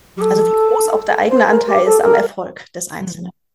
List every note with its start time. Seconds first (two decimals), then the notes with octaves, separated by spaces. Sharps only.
0.17 G4
0.21 A4
1.30 C5
1.48 A#4
1.67 G4
1.85 A4
2.02 A#4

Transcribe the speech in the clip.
Mhm. Also wie groß auch der eigene Anteil ist am Erfolg des Einzelnen.